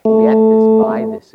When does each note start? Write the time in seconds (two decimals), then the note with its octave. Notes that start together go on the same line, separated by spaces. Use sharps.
0.05 A3